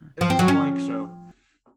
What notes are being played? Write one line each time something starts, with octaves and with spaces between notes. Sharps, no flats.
F3
C4
F#3
C#4